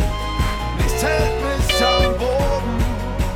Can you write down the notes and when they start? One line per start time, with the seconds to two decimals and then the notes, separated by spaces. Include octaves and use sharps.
0.10 C6
0.87 A4 F5 A5
1.70 F#4 A#4 C#5 D5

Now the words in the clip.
nichts hält mich am Boden,